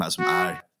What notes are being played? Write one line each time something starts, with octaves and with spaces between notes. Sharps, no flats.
F#4